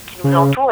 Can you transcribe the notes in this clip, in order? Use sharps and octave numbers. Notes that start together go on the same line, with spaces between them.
C#3